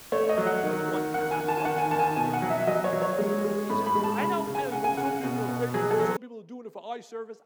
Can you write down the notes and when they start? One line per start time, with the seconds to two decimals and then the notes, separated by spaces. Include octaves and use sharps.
0.12 A3 C#5
0.29 D#5
0.38 F#3
0.47 F#5
0.63 D#3
0.89 D#3
1.14 D#3 F#5
1.31 G#5
1.40 D#3
1.48 A5
1.57 G#5
1.65 D#3 F#5
1.78 G#5
1.91 D#3 A5
1.99 G#5
2.04 A5
2.16 B2 G#5
2.33 F#5
2.42 F#3
2.50 E5
2.67 F#3 D#5
2.84 C#5
2.93 F#3
3.02 C#5
3.18 G#3
3.44 G#3
3.70 A2 B5
3.86 B5
3.95 G#3
4.04 A5
4.21 C#3 B5
4.47 C#3
4.55 G#5
4.72 C#3 F#5
4.84 G#5
4.97 C#3 F#5
5.23 B2
5.48 B2
5.74 F#3 G#4
5.91 A4
6.00 F#3